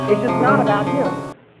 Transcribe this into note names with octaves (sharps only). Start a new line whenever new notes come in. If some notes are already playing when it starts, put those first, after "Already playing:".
Already playing: C3 C#4
G#3
C3 F3
D3
C#3 G#3
C#4
F3
F#4